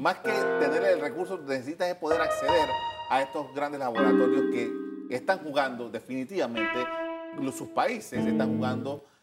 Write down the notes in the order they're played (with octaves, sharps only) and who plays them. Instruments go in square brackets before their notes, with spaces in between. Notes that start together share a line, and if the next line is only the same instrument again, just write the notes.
[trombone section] C3 F3 [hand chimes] A#4 F#6
[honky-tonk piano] D#5
A#5
[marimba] G3 C4 C#4 D#4 G4 G#4
[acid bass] E4
[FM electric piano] A2 D#3 A3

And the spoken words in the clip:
más que tener el recurso necesitas es poder acceder a estos grandes laboratorios que están jugando definitivamente sus países están jugando